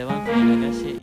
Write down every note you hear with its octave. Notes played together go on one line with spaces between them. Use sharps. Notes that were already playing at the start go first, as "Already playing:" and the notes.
G#3
A#3 B4
F4